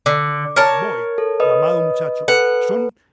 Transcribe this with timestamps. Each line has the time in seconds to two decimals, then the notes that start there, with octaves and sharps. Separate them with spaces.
0.06 D3 D6
0.56 A#4 C#5 A5
1.18 A4
1.40 B4 D#5 D#6
2.28 A4 B4 F#5